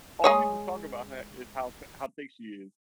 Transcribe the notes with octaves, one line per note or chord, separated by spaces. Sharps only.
G#3 G#4 C#5